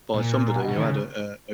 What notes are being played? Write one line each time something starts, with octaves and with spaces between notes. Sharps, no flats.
A#2
B2
B2
D#3
C#3